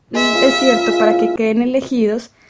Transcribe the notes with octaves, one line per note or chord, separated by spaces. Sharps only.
G#3 E5
C#4 F4 A#4
G3
A#3 C#4
G#3
C#4 E4